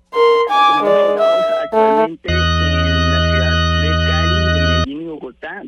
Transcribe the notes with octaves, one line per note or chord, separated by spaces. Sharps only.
A#4 C6
G#5 D6
G#3 D5
E5
A3
E2 D#5 F#6